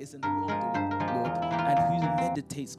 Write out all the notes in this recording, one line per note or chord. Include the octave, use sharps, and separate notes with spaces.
G2 A#4
F3 G#3 A#4
G2 C5
A#4
F3 G#3
G4
E2 F4
E4
E3 A#3 G4
F4
E2
E3 A#3
C4